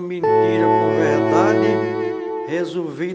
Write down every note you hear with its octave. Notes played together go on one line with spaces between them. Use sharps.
A2 E4 F#4 A4 A5